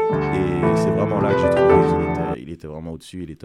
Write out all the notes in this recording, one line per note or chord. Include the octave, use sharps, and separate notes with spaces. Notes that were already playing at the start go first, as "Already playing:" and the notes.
Already playing: A4
D2 D3 G3
A2 E3 A3
F2 C3 F3
B4
D5
G4
E2 D3 F3 A3 A4